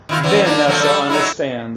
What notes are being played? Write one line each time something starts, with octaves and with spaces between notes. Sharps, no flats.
D#3 E4 F4
F#2 E3 B3
A#3 D4
F3 F#3 A3
G3 A4
F#3 D#4 E4